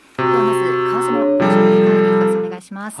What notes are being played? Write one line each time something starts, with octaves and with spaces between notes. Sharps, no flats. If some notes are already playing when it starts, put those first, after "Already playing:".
C3 F#4 C#6
D4 G#4 C#5
C3 F3 G3 F4 A4